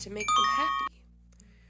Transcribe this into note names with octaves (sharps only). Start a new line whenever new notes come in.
D7
D#6
C#6
A#6